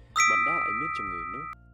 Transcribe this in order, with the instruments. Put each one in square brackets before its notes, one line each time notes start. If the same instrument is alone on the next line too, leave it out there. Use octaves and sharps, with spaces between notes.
[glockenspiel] D#6 E6 B6 D7